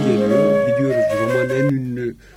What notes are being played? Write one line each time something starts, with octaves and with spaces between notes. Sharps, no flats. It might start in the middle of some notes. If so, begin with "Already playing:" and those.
Already playing: G#2 D#3 A#3 C#4
C5
C#5
D#5
C#5
C5
C#5
C5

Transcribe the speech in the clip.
geliyor gidiyoruz Roman en ünlü